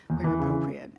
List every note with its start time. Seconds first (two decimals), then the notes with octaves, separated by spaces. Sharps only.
0.10 E2
0.24 E3
0.39 C#3